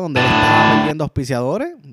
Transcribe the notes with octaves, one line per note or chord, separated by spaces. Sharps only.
A2 D4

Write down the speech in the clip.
Donde él estaba perdiendo auspiciadores,